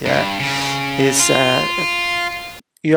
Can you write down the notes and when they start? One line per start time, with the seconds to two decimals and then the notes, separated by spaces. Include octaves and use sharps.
0.06 G2
0.40 C#3
1.20 F4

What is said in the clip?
yet. Is uh, you